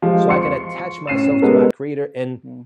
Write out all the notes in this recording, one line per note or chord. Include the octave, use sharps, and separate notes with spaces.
F3 G#3 G4
C6 C#6 C#7
A2 C#4 C7 D#7 E7
G#3 B3 G4 A4 A#4